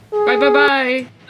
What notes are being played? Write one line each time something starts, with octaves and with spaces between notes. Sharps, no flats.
G#4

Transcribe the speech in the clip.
Bye bye bye.